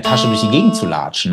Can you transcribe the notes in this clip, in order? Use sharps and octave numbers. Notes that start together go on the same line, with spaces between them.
A3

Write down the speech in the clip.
Tasche durch die Gegend zu latschen.